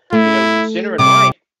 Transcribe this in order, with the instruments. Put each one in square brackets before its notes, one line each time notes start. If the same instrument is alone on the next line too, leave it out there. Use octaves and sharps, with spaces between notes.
[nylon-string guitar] A3 [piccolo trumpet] E4
[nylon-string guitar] C3 G3 [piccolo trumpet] D6